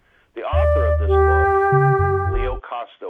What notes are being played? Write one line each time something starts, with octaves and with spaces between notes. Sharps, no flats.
D#2 D5
G4
C#3
F#2
D#1